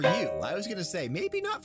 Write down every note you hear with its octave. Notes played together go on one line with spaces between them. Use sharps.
C5 C#5 D#5 F5 F#5 B5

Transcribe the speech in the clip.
you. I was going to say, maybe not